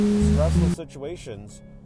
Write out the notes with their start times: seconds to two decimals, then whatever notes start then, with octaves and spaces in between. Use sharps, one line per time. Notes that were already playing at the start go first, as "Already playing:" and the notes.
Already playing: G#3
0.21 D#2
0.55 F3